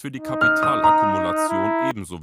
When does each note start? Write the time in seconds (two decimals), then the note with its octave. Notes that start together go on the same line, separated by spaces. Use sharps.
0.20 D#4
0.41 F6
0.63 D#6
0.84 A#5
1.49 E4